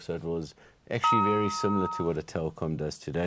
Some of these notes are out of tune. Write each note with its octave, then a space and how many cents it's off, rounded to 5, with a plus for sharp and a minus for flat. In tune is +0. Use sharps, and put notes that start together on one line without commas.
A#5 -5 D#6 +35